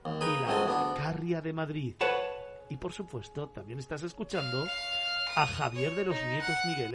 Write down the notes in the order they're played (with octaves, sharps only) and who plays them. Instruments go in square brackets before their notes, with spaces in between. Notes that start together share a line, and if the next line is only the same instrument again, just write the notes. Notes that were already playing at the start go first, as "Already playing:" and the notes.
[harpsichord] D#2
G#4 B4 G5 A#5 C#6
C#2 F#3 G#3 C4 A4 G#5
D2 B3 D4
[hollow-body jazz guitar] B4 C#5 F#5 A5 B5
[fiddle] F5
F5
D#6
C#5
D#4
F#5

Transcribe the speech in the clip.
y la Alcarria de Madrid. Y por supuesto, también estás escuchando a Javier de los Nietos Miguel,